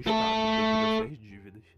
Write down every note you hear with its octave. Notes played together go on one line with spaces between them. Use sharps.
A3 A4